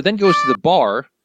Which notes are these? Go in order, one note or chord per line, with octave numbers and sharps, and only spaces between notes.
D5